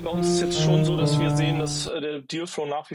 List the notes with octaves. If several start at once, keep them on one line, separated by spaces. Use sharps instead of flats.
F3
D#3
D3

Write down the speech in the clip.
Bei uns ist jetzt schon so, dass wir sehen, dass äh, der Dealflow nach wie